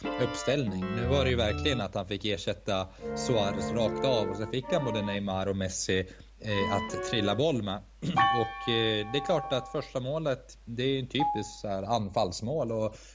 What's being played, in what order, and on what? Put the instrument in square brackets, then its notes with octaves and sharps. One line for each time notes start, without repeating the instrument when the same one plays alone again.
[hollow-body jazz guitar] D4 A4 C5 [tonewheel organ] D5 F5 B5
[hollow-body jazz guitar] D#5
F#2
[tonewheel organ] F#4 C5 E5
[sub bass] E2
[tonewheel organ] D3 E6
[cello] D2 C5 [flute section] A#4 F5
[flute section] F4 A4
[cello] D4 D5 [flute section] A#5
[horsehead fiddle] A3 B5
F#4 C#5
[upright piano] G5 C#6 A6 F#7
[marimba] G#5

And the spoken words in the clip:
uppställning. Nu var det ju verkligen att han fick ersätta Suarez rakt av och så fick han både Neymar och Messi att trilla boll med. Och det är klart att första målet, det är en typisk anfallsmål och